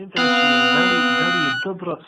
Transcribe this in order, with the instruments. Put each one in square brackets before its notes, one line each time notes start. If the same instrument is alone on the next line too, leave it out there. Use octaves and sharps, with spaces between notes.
[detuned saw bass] B3 [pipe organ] C4 D#6 [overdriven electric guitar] F5 [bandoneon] F#6